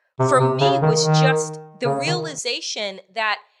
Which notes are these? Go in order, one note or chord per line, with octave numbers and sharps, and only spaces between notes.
C3
C3
C#3
D#3
D#3
C#3
D#3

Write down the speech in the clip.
for me was just the realization that